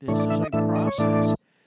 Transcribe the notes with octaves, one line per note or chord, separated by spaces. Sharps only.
A2 E3 A3 D4 C#5
D5
E5
D#5
A2 E3 A3 D4 E5
D#5
C#5
A2 E3 A3 D4 D5